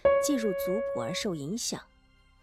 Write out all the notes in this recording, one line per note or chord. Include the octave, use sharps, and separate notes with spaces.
C#5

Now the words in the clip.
进入族谱而受影响。